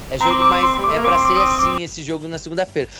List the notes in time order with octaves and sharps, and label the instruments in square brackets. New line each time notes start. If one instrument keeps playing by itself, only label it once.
[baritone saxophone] C4 [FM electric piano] A#5
[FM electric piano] D6
D6
C6
C6
[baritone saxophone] G3
[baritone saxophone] A3 [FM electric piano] D6
[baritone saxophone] A#3
[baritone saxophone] C4 [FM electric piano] D6
[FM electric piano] C6
D6
D#6
D#6
D6